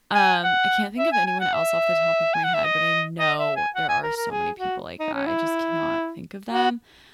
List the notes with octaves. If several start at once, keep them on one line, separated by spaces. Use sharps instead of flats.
G#5
F#5
E5
G#5
G#5
F#5
E5
G#5
F#5
E5
D#5
D#5
E5
G#5
F#5
G#5
A#4
A#4
G#4
F#4
D#4
C#4
E4
F#4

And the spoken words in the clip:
um i can't think of anyone else off the top of my head but i know there are so many people like that i just cannot think of them